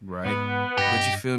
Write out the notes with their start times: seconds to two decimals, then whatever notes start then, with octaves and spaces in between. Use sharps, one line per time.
0.25 B1 G#2 B3
0.78 G2 G4 D#5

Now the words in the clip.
right? But you feel